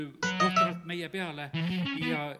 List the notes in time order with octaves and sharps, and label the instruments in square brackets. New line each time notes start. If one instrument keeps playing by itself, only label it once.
[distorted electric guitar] F#3 [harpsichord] B4
[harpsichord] D#5
E5
[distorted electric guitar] E3
F#3
C#4
B3